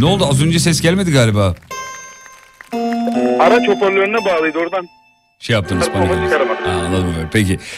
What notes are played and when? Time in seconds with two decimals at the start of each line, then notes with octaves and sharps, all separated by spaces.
0.06 E2 C3 G3
1.71 C5
2.73 A#3
3.14 B2
3.46 F5
4.17 A5
5.64 A3 F#4 D5 G5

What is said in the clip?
Ne oldu? Az önce ses gelmedi galiba. Araç hoparlörüne bağlıydı oradan. Şey yaptınız ama panik yaptınız. çıkaramadım. Aa, anladım efendim. Peki.